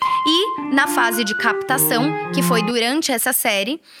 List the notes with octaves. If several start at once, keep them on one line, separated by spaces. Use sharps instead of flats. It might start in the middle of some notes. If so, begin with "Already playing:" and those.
C6
D4
F4
F#6
G4
D#3
G#4
F3
G#4